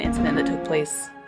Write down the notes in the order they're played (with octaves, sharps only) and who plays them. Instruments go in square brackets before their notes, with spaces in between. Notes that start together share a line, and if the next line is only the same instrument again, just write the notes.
[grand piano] A#3 [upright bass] C#4
[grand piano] A#3 [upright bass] C4
[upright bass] C#4
[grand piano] F3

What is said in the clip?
incident that took place